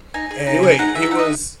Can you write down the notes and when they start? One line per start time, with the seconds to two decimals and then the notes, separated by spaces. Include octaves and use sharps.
0.14 D#4 G#5
0.31 G#4
0.47 D#4
0.63 G#4
0.79 D#4 F#5
0.95 G#4 E5
1.11 D#4 F#5
1.19 D#5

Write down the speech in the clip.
And Wait, he was.